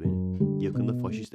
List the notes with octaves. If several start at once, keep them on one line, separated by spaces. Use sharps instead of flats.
F#2
D3 G3
B2
A3